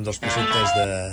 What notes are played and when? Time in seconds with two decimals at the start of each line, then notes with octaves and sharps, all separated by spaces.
0.23 A#2
0.37 A3
0.51 E4
0.64 F5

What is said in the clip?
un dels preceptes de